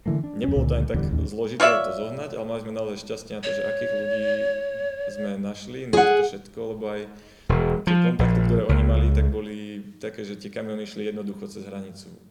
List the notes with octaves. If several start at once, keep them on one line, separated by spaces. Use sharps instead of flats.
D3 E3 A3 A#3
D4
F2 C#4
C#2 A#2 D3
D1 E2 D3 G3
A1 D#2
F4 C#5 D5 E5
C#5
G#4 F#5
E1
F3
A#1
C#2